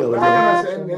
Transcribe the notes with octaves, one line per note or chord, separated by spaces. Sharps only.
F4